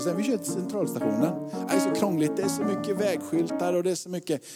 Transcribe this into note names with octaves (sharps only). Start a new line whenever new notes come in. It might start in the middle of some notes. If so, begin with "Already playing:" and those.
Already playing: D4
G#3 C#4
F#2
C#3 F3 A#3
F#2
C#3 F3 A#3
D3 C#4 D#4
F#3 A#3 C#4
D3
F#3 A#3 C#4
G#2 C#4 D#4
E3 A3 C#4
G#2
E3 A3 C#4
E2 C#4
B2 F#3 D4
E2
B2 F#3
G2
D#3 G#3 B3
G2 C#4 D#4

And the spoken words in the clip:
Sen vi kör till centralstationen. Det är så krångligt, det är så mycket vägskyltar och det är så mycket.